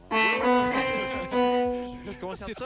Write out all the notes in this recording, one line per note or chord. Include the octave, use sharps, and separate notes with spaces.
A3
B3
C4
B3